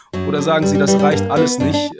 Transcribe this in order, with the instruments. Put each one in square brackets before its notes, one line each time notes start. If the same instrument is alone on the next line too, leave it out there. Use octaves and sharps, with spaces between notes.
[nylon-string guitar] F#2 F#3
D3
G2 G3
G3
E3 G3
G3
G2 A#3
E3 B3
F#2 D4
D4